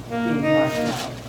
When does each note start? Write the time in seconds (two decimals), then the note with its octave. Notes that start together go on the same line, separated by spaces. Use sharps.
0.10 A#3
0.41 D#4
0.73 A#3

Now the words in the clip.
Being marked out,